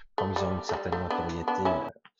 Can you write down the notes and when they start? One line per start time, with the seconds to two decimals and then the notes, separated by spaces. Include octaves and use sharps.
0.18 A3
0.36 G3
0.69 A3
0.73 G3
0.92 A3
1.10 B3 D4
1.48 B3 D4
1.65 C#4 E4